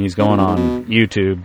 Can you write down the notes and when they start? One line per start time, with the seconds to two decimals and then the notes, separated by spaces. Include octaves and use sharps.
0.19 C#3
0.28 A#2
0.38 F#2
0.47 G#2
0.56 B2